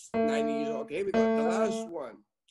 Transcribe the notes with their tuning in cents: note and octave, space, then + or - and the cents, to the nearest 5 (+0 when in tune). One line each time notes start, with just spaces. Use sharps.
A3 +40
A3 +30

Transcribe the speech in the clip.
90 years old. Okay, here we go. The last one.